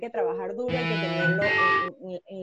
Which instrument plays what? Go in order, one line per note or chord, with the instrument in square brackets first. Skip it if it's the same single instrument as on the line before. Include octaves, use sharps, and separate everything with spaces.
[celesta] A#4
[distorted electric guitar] E3
[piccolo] F#6
[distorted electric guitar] G4 A4 [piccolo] A#6 [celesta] C7
[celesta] D6